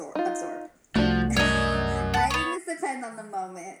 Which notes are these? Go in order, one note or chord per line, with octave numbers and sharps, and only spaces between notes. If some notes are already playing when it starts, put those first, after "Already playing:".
D#4 F4
C2 F3 A3 D4 F#4
F#2 G3 D4 A#4 C#5 D#5
F#5 A5
B3 C#5